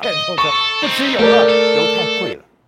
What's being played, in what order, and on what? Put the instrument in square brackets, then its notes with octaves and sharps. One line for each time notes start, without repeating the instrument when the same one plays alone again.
[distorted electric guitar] D#5
[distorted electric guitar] A4 [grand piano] C#6
[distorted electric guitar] C4 D#4
[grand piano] A3 A#4 D5 [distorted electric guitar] G4
[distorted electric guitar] A4